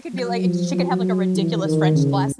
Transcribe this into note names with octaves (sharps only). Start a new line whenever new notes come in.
F#3
F3
F#3
E3
D#3
C#3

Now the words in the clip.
could be like she could have like a ridiculous French last